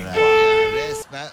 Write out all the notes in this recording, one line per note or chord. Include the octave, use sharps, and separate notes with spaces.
A4